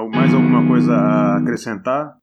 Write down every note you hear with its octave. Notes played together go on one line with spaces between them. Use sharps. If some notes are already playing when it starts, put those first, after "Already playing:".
D#3 F3 F#3 B3 G#4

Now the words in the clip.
Mais alguma coisa a acrescentar?